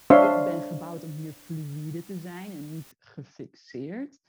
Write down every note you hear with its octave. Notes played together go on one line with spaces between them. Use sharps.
D4 C5 C#5 E5 F5 C6